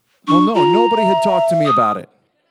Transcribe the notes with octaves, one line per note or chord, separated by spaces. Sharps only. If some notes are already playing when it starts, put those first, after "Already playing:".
D4 C#6
F4 A#5
E5
D#6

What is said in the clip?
well, no, nobody had talked to me about it.